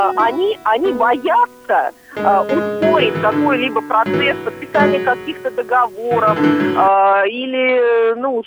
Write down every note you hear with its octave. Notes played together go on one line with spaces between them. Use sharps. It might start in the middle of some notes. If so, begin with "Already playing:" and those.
Already playing: F#4
E4
B3
G#3
G#3
F#3
E3
E3
D3
F#3
E3
G#3
F#3
E3
E3
D3
E3
F#3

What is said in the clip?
Они, они боятся Э, ускорить какой-либо процесс подписания каких-то договоров э, или, ну...